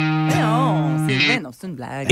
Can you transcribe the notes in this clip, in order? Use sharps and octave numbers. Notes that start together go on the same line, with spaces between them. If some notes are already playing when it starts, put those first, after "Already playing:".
Already playing: D#3
C3
D3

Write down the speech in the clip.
Voyons, c'est ben non, c'est une blague.